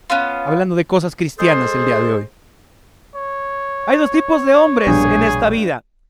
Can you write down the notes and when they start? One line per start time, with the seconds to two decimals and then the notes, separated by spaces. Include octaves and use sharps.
0.10 B3 C#4 F4
1.38 G#3 G#4 A4 C5
3.15 C#5
4.87 A#1 G2 B2 G#4